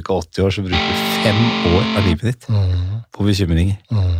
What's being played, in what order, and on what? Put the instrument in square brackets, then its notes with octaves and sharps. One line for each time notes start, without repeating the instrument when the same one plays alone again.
[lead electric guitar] A3 G4